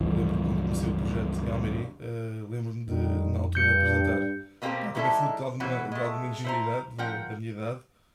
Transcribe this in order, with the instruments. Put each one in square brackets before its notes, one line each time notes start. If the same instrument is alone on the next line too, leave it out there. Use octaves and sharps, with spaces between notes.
[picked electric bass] C#2 G2 E3 F3
[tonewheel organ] F2 [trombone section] D3 D#3 G3
[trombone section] G2 [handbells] G6 C#7
[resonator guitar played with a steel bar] B2 A#3 C4 C#4 G4 A#4
D#3 G3 G#3 E4 G4 A4
B2 E3 F#3 F#4
G#3 A3
E4 C5 A#5
F3 A#4 F#5 G5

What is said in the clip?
Eu lembro-me quando comecei o projeto em Almeirim, eh, lembro-me de na altura apresentar, pá, também fruto de alguma, de alguma ingenuidade da- da minha idade,